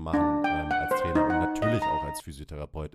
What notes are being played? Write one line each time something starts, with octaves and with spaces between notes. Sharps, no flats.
D4
G5
F#5
C5
D#4
F#5
D#5
A#5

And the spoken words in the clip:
machen ähm, als Trainer und natürlich auch als Physiotherapeut